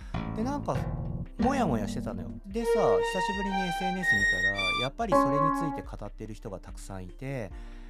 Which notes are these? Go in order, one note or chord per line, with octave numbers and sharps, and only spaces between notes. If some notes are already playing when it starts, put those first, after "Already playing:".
A1 G#2
F1 A#1 D#2 F3
G1 D#2 G3 A#3
A#4
A#5
G5
A#6
D6
C#4 C6 C#6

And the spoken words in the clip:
でなんかもやもやしてたのよ。でさ久しぶりに SNS 見たらやっぱりそれについて語ってる人がたくさんいて